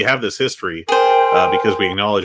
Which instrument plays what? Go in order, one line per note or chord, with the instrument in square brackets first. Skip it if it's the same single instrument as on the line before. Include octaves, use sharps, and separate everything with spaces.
[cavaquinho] G#4 C5 [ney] A#4 [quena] G5